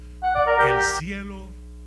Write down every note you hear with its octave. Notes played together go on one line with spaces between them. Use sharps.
F#5
D5
A#4
G4